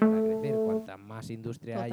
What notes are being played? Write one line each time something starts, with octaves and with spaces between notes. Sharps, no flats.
A3